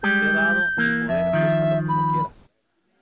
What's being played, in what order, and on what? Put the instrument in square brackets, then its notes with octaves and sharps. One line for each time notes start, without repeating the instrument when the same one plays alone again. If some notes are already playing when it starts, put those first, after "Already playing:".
[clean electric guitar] G3 G#3 G4 [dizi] G6
[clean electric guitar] E3 A#3
[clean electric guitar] F2 [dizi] E5
[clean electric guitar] D#3 F3
[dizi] B5